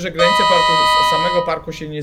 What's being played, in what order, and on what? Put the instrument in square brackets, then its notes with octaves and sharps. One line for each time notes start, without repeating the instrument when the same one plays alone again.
[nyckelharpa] D#5 B5